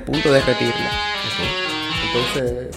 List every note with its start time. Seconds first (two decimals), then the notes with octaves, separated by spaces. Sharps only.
0.13 A3
0.38 G#3
1.14 G3
1.40 F#3
1.65 D#3
1.91 E3
2.15 F3
2.23 G#3